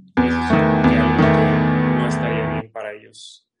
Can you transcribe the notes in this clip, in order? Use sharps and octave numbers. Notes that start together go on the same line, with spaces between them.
E2
D#3 A3
E2
D#3 A3